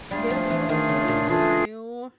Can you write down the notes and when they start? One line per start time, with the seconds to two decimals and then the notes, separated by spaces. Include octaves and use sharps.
0.11 G3 A3 D4 F4 G#4
0.30 F3
0.50 E3
0.69 D#3 A3 D4 F4 G#4
0.89 C#3
1.08 A#2
1.27 E3 A3 D4 F4 G#4